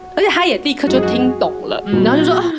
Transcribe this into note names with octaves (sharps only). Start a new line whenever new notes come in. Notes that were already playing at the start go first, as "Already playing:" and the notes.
Already playing: F#4
F#2 F3 G#3 D#4 F#4
G#4
F#4
G#4
A#2 F#3 B3 D#4 F#4